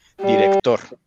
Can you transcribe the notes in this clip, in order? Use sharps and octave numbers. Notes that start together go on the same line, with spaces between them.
G3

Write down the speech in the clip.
director,